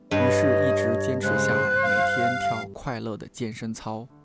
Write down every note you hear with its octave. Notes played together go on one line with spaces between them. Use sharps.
G2 B4 C#5 D#5
C#3 G#3 C5 F#6
F5